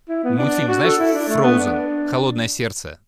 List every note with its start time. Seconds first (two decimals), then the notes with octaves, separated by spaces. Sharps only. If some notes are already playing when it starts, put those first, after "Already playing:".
0.09 E4
0.24 B3
0.38 D4
0.68 F#4
0.84 A4
0.99 E4
1.13 D4
1.29 A3
1.43 B3
1.59 D4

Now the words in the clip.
Мультфильм, знаешь, Frozen. «Холодное сердце».